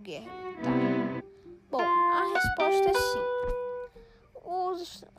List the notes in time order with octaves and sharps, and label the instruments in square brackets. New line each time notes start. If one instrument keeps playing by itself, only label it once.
[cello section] F#4
C3 G3 B3 E4
[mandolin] F4
F#5
G4
B4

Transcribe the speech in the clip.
guerra militar? Bom, a resposta é sim. Os,